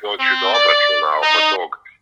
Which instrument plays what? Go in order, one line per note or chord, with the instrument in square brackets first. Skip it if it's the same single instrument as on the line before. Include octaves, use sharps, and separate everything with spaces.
[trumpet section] C4
D5
D#4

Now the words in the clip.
doći do obračuna oko tog